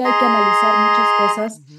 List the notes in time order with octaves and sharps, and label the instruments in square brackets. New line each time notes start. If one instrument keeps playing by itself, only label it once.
[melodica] G#4 D#5 A#5 C6